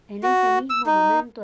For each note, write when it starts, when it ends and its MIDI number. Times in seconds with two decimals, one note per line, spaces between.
0.23 0.59 66
0.70 0.82 88
0.86 1.20 63